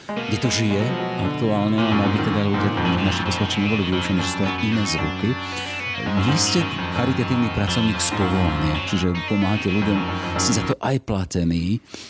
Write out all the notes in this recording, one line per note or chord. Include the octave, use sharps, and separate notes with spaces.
G#3
B2 A#3
G#3
G#3
F#3
F3
F#3
D3
A#2 D3
F#2
G#2
D#3
G#2
A#2
F2
F#2 D#3
D#3
F3
F3
D#3
B2
D3
D#3
F2 D#3
F#2 D4
F#2 B3
B3
D4
D#4
F#2 D4
B3
D4
B3
A#3
G#2 G#3
F#2 F3
G#2
D3
D#3
F#2
F2
F#2
F2 F3
F2
G#2
F#2
F#3
G#3
D#4
D4
B3
D#3
D#3
F2
F#2
F#2
F2
F#2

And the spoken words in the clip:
kde to žije aktuálne, len aby teda ľudia, naši posluchači neboli vyrušení, že sú to aj iné zvuky. Vy ste charitatívny pracovník z povolania, čiže pomáhate ľuďom, ste za to aj platení.